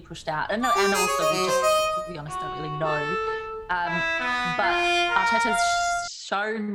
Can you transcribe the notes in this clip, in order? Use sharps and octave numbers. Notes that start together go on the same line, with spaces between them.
D6
G4
G#4
C#5
D#5
F#3
C5
D#5
F#4
A4
E4
B3
F4
A#4
F5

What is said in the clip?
pushed out. And and also we just, to be honest, don't really know. Um, but Arteta's shown